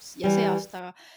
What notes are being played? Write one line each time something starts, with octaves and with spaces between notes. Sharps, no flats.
E3 G3